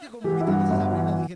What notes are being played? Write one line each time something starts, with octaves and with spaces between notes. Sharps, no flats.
E3 G4
F#4
E4
G2 F#4
G1
E3